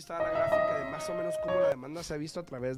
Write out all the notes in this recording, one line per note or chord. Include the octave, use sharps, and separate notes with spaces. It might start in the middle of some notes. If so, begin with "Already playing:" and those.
D#5
E5
D#5
C#5